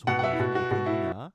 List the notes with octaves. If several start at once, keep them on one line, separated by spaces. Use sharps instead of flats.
B2 F#5
F#5
E5
E4
B2 F#4
F#4
B2 F#4
E4